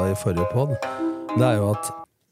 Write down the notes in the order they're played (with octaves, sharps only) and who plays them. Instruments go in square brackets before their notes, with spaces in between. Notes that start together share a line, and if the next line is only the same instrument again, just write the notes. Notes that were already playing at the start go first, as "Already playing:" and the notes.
Already playing: [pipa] G#3
[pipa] G#3 [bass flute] C5
[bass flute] C#5
[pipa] C3
[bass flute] E4
[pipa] G#3 [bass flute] D#4
[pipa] E3